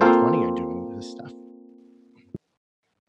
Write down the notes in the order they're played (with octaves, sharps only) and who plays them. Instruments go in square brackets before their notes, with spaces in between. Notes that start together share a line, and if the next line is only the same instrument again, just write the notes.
[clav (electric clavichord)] A#3 C4 F4 A4 C5